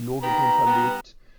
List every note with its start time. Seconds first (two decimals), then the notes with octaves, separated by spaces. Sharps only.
0.21 D#3 B3 G4 A#5
0.65 G3 B3